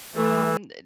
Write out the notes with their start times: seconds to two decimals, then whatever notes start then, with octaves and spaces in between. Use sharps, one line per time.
0.15 E3 A3